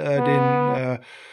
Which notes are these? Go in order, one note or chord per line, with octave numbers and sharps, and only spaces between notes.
B3